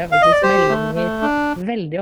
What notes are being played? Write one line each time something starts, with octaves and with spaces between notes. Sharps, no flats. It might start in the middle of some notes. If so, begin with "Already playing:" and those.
F5
D#5
D5
G4 C5
A3
A3
D4